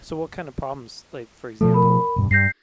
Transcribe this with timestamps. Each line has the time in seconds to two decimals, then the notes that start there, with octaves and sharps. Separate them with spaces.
1.61 B2 F3 A3 A4
1.74 A#4 B5
2.16 E1 G2
2.31 G2 G6 A#6 C7